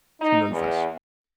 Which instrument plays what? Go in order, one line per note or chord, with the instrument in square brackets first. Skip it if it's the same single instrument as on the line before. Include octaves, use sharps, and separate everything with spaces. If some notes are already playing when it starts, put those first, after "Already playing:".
[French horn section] D#4
E2